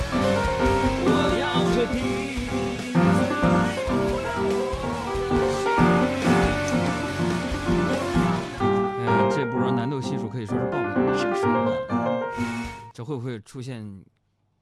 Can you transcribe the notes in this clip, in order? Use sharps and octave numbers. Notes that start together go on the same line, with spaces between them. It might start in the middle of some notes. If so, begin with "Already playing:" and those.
G2 G3 C4 D5
C5
A#4
C5
G2 G3 C4 A#4
C4
F2 C3 F3 A#3 D4
F4
F2 C3 F3 A#3 G4
F4
D4
C4
A#2 G3 C4
A#2 G3 C4
G2 F3 A#3 C4
D4
C4
D4
G2 F3 A#3 C4
D4
C5
C2 C3 A#3 D5
C5
A#4
C2 C3 A#3 G4
C5
D2 D3 A#3 A#4
G4
D2 D3 A#3 G4
C5
G4
A#4
D2 C3 F3 A#3 D4
C4
D2 C3 F3 A#3 D4
D4
A#2 F3 A#3 C4
D4
D4
A#2 F3 A#3 F4
D4
C4
D4
C2 A#2 F3 A#3 F4
D4
C4
F4
C2 A#2 F3 A#3
C2 A#2 G3 G4
G4
C2 A#2 G3 A#4
C5
A#4
A#4
C2 A#2 G3 C4
C2 A#2 G3 C4
D2 C3 G3 C4 D5
C5
F4
D4
D2 C3 G3 C4
D4
F4
G4
A#2 A#3 A#4
C5
C5
A#2 A#3 D5
C5
A#4
A#2 A#3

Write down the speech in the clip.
我要这地。再埋不了我的心。我要那呃，这波难度系数可以说是爆表了，上十五了，嗯，这会不会出现